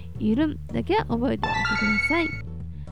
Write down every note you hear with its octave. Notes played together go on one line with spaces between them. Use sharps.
A5
B6
F6
C#7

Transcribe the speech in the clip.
いるんだけは覚えておいてください。